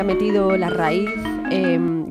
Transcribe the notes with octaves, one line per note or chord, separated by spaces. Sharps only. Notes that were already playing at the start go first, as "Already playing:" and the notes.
Already playing: A3
F#4
D#4
A3
A4
A3
A3
D#4
C4
C4